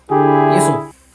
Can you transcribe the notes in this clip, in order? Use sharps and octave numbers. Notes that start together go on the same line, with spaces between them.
D3 E4 G4 G#4